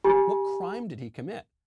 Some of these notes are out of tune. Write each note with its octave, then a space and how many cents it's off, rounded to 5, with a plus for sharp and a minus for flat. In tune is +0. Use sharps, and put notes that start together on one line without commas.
G4 +5 G#5 -5 B5 -45